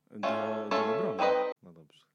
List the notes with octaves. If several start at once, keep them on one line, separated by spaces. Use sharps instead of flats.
A3 C#4 F4 A4
A3 C#4 F4 A4
C4 D#4 F#4 B4 D#5